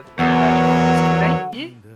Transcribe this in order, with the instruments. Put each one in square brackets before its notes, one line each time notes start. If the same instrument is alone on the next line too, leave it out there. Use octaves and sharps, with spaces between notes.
[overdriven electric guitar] E2 [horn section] F#3 A#4 C#5 [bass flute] B3 [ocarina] F#5